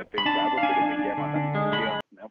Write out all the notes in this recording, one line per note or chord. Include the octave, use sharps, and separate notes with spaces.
B5
D4 A5
D4
F5
D4 G#5
D4
D4
D3
D4
G#3
G#3 B5